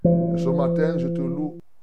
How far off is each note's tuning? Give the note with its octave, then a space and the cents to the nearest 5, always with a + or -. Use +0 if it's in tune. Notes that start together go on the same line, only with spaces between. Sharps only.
F3 -45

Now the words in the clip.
Et ce matin, je te loue